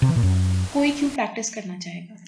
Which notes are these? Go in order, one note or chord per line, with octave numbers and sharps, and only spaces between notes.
C3
E3
A#2
F#2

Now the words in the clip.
कोई क्यों प्रैक्टिस करना चाहेगा?